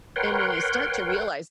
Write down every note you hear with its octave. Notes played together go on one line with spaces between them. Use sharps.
A#4 B4 C#5 F#5 G5 C6